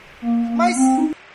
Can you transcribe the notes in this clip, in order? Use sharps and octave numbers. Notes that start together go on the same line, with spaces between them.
A#3
A#3
C4
D#4